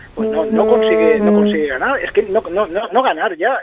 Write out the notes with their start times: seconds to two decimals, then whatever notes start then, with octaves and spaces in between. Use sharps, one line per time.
0.19 A3
0.52 A3
1.19 G#3